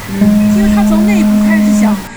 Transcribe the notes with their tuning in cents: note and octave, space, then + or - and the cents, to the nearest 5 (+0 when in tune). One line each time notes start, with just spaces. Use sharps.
G#3 +15